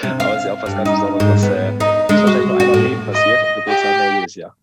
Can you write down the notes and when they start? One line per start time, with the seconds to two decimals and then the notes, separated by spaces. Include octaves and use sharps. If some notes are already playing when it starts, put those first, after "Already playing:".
0.03 C3
0.20 F5
0.66 G2
0.85 D#4
1.20 G#2
1.42 B3
1.80 D#4
2.09 G#3
2.27 F#4
2.60 F#4
2.74 A2
3.13 D#5
3.68 G4